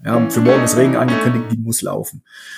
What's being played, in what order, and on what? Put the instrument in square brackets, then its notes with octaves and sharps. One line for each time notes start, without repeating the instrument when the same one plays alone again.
[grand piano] E3 [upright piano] C#4
[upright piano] D4
[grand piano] A3 C#4
[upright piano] D#4
[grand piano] E3 [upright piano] E4
[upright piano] D#4
E4
[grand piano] A3 C#4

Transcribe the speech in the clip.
Ja, für morgen ist Regen angekündigt, die muss laufen.